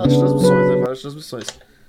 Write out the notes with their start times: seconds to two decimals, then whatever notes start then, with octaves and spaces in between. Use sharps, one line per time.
0.04 C#3 B3 D4
0.41 F#3 B4